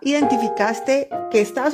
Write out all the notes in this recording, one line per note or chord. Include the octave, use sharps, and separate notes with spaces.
G4 G#4 A#4 F5 G5 G#5
F4 D#5 F5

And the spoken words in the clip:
identificaste que estás